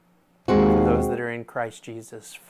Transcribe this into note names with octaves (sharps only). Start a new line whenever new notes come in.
D#2 G#3 C4 F#4